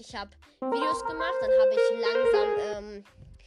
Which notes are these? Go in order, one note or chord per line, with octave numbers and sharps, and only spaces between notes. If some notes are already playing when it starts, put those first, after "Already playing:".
C4
A#4
C5
A#4
C5
C5
A#4
A#4
C5
A#4
G#4